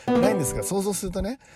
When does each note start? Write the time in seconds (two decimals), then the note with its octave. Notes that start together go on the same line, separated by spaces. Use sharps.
0.08 B3
0.15 A#3
0.23 C4
0.30 G3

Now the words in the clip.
ないんですが、想像するとね、